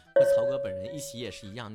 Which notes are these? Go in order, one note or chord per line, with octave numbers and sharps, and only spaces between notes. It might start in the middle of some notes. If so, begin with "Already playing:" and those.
C#5